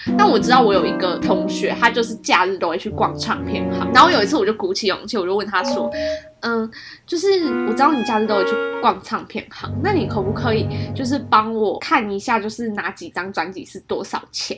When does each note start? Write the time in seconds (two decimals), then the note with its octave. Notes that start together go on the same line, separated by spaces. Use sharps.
0.07 G3 B3 F4
0.41 F3 E4
0.73 D4 E4 G4 C5
1.22 F#3 D#4
2.87 F2 D3
3.35 F2 A#2 E3 F#3 C#4
5.58 B3 C#5 G#5 A5
5.71 A#3 D5
5.92 D#2 D4 D#5
7.39 B3 F4
7.91 G#5
8.26 C#4 A#4
9.62 G1 D2 G#2 C#3 G#3 A#3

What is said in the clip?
但我知道我有一个同学，他就是假日都会去逛唱片行，然后有一次我就鼓起勇气，我就问他说。嗯，就是我知道你假日都会去逛唱片行，那你可不可以就是帮我看一下，就是哪几张专辑是多少钱？